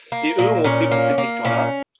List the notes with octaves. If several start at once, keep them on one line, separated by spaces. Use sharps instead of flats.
A#3
A#2
A#2 C#4
A#3
A#3
A#2 C#4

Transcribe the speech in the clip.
Et eux ont opté pour cette lecture-là.